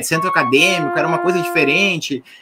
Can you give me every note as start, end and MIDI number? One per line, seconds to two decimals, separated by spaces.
0.15 0.50 85
0.55 1.92 65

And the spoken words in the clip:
de centro acadêmico, era uma coisa diferente.